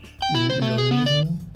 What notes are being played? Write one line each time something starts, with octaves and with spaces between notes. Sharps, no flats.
G5
E4
C5
A3
G#4
B3
D5